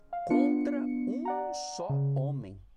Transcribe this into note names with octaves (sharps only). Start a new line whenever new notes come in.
F5
B3 D4 F4 C#7
D5 F#5 A#5
C#3